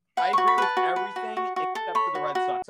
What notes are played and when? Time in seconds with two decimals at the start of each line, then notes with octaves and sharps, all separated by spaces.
0.17 B4 F#5
0.33 F#4 C#6
0.48 B5
0.58 B4 A5
0.77 F#4
0.96 B4
1.16 F#4
1.37 F#4
1.56 F#4
1.75 A4
1.95 C#5 B5
2.15 F#4
2.35 F#4